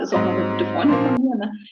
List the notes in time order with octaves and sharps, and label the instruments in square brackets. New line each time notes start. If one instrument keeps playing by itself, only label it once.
[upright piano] G#2 F#3 C4 D#5
A#2 F3 A#3 C5